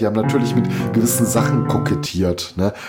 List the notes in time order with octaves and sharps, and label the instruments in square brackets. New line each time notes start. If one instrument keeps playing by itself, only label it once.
[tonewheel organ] A#2 [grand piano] C#3
[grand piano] F#3
G#1
[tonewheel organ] B2 [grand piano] C4
[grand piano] D3
D3
[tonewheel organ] A2
A#2
B2